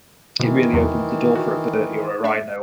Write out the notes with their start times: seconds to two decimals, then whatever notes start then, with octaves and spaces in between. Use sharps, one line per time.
0.40 B2 D#3 E3
0.73 E2 C3 F#3
1.35 F#4
2.24 D4 E5